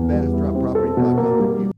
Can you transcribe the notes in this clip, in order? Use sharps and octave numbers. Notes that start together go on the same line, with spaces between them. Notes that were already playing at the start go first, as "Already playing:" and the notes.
Already playing: E2
G3
E4
C4
A4
B2
A#3
G3